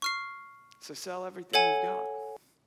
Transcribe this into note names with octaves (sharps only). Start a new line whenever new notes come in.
C#6 F6 C7
A4 C#5 F#5 G#5